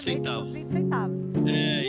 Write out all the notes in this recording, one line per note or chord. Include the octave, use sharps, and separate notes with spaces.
C#3 G#3 B3 F4 G#4
C#3 F#3 C#4
D3 F3 A3 D4 F4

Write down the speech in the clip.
centavos. Dos 20 centavos. É, e